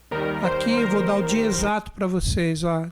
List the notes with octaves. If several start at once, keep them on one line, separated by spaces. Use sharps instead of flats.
D#2 D#3 G3 A#4
C5
A#4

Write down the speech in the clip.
Aqui vou dar o dia exato para vocês, ó.